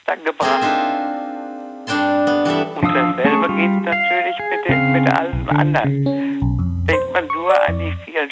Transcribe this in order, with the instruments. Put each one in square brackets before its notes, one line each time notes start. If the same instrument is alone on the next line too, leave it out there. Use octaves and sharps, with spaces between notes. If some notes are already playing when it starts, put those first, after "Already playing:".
[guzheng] A#3 C4 F4 G#4
D4 D#4 F4 E5
G2 G3 D4 G5 A5 C6
B3
E3 G3 A4 E5
[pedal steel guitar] F3 D4 F5 D#6 E6
A3 C#4 G#4 A5 C#6
G3 F4
F5
G#4
C#3 C4 F5
[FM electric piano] B1
D3
C#3
C#4
B1
F2
C5
C#6
D5
F2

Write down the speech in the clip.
dann gebracht. Und dasselbe geht natürlich mit, mit allem anderen. Denkt man nur an die vielen